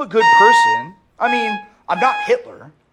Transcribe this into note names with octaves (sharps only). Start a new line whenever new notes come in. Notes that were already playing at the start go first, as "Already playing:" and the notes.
A#5
G#5
G#5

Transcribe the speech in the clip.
a good person, I mean, I'm not Hitler,